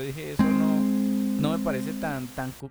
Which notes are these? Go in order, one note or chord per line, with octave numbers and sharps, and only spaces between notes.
G#3 C4